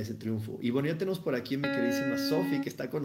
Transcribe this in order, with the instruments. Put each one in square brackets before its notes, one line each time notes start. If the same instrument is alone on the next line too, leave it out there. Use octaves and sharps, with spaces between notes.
[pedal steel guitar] C#4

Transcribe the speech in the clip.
ese triunfo. Y bueno, ya tenemos por aquí a mi queridísima Sofi que está con